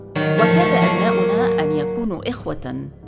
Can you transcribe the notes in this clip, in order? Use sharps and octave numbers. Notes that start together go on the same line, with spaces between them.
D#3 F#3
F3 A3
F3 A3
F#3 A#3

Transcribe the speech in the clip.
وكاد أبناؤنا أن يكونوا إخوة